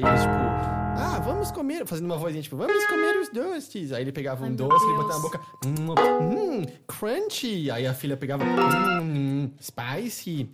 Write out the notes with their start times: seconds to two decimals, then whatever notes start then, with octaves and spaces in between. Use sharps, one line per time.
0.02 E1 G#2 A#4 D#5 E6 B6
2.69 G#4
4.70 C6
5.97 B3 G#4
8.40 F3 B3 A#4
8.57 G4 F5 A#5 E6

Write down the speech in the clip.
E eles, tipo, ah, vamos comer, fazendo uma vozinha tipo, vamos comer os doces. Aí ele pegava Ai, um doce e botava na boca, hum, hum, crunchy. Aí a filha pegava, hum, spicy.